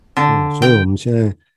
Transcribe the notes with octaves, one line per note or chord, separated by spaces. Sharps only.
D3
G5